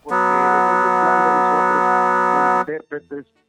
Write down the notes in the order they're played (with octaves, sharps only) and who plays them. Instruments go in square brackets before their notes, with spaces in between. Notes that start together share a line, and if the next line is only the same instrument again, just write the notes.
[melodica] F#3 B3